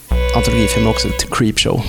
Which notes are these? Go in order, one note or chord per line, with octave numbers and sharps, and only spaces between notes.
B1 B4 C#5